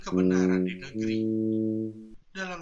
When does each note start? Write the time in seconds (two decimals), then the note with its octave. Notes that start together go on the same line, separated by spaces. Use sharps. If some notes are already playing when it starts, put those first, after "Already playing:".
0.12 F#2
0.95 A2